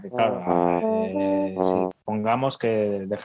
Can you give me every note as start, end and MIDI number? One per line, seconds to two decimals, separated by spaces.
0.12 0.36 47
0.47 0.80 41
0.81 1.04 57
1.15 1.45 62
1.57 1.86 42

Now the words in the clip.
Que claro, eh, si pongamos que